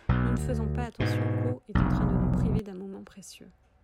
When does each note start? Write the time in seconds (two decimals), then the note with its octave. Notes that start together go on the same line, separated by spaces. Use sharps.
0.09 B1 B2
0.38 D2
1.00 G#2 B2
1.75 F1 B1